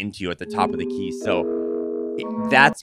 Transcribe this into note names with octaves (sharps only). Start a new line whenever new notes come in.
A3 G#4
B3 G4
B3 E4 G#4 A#4 D#5 E5
A3 A#3 B4 D#5 A#5 C#6